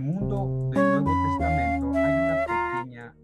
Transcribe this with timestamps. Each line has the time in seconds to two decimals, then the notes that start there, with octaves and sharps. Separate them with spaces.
0.21 D1 C3
0.76 G3 C#4 C#5
1.06 F2 B5
1.40 D#2 F5
1.94 E5
2.47 F4 A#5